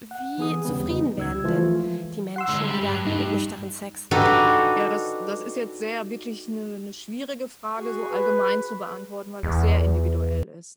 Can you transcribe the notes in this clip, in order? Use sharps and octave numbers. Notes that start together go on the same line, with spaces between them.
F#5
E3 B3 G#4 D#6
E2 C#3 G3 B3
D#4
C#2 E6 G#6
E3 F3 G#3 A3 F4
F#5 C6 E6
D3 G#3
G3
G2
G2 G3 D#4
D4 D#4 F#4 G4 A4 B4
F#4 G#4
B4
E2